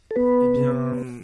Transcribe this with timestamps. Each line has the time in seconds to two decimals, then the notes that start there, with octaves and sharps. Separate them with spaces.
0.11 A4
0.16 B3 B4
0.56 C3